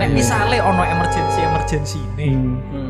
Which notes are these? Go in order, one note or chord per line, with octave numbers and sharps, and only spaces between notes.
C3 A4 A#4 C#5 G#5